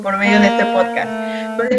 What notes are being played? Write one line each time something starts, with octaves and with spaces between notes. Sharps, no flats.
A#3
A3